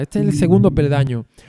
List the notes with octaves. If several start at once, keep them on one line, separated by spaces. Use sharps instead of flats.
D3
A#2
C3